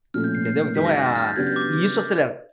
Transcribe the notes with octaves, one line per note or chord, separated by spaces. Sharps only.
A#2 F3 A3 C#4 F6
G6
C7
C7
F#2 D#3 G#3 B6
A#6
A#6
A6
F6
G6
C#3 F#3 B3 D4 G4 G#6
G6
D6